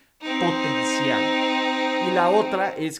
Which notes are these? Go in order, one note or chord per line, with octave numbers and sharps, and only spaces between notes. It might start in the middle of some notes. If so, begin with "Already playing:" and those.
C4 D#4